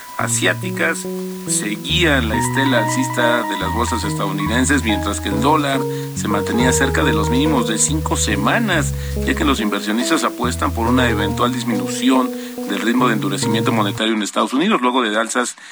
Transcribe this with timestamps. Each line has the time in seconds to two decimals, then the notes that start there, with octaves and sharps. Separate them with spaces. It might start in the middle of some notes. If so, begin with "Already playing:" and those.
Already playing: B5
0.20 A#2
0.63 F#3
1.05 F#3
1.47 E3
1.90 D#2
2.33 B2 A#5
2.45 B5
2.55 A#5
2.66 B5
2.76 D#4 A#5
2.89 B5
2.99 A#5
3.10 B5
3.18 D#4 A#5
3.33 B5
3.44 A#5
3.55 B5
3.61 E2 A#5
3.76 B5
3.87 A#5
4.03 D#3 B5
4.40 C#6
4.46 E2 B5
4.89 D#4 G#5
5.32 C#3 B4
5.74 C#3 A#4
6.16 F#2
6.31 A#4
6.54 G#4
6.60 D#2 A#4
6.81 G#4
7.02 D#3 A#4
7.23 A#4
7.46 A#3 B4
7.88 D#2
8.31 C#3
8.73 C#2
9.16 G#3
9.58 G#3
10.01 E4
10.44 E2
10.86 B2 B4
10.98 A#4
11.08 G#4
11.20 A#4
11.28 A#3
11.72 B3
12.14 B3
12.58 B3
13.00 C#3
13.42 A#2 A#4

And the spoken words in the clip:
asiáticas seguía la estela alcista de las bolsas estadounidenses, mientras que el dólar se mantenía cerca de los mínimos de cinco semanas, ya que los inversionistas apuestan por una eventual disminución del ritmo de endurecimiento monetario en Estados Unidos, luego de alzas